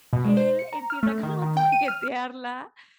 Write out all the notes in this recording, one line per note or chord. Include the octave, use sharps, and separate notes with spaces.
B2
G#3
C5
C#7
A#5
F6
A3
D#3
D#3
G5
D#7
F6